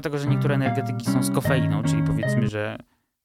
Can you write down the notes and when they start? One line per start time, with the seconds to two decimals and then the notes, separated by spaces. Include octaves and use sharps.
0.26 C2 C3 G3
0.66 A#2 G3 A#3 F5
1.05 C2 C3 G3 C#4
1.44 G2 D#3 A#3 C#4 D#5
1.83 F2 D#3 A#3 C#4
2.23 C3 G#3 D#5